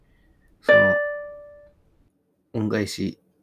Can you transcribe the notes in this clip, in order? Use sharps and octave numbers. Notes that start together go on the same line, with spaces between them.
D5